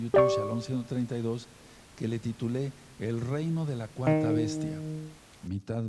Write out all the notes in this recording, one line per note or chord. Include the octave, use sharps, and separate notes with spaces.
G4 D5 C#6
D#3